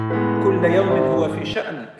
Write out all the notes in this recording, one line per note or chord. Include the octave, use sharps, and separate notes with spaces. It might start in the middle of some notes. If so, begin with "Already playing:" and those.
Already playing: A2
G#3 B3 E4 B4
A2
G#3 B3 E4 B4
G#1 C3
G#2 F3 G#3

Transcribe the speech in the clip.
كل يوم هو في شأن.